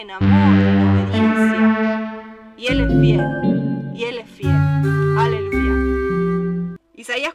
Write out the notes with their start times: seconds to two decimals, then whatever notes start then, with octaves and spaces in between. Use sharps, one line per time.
0.21 G2
1.13 A3
2.68 A1 G#2 E3 C#4 C#5 F#6
2.89 D3 E3 A3 C4 F4
3.18 C5 D5 G#5 G6
3.42 C#3 F#3 A3 A#3 C#4
4.43 F#2 D3 C#4
4.83 G4
5.52 C2 C4 G4 C#7
6.10 F3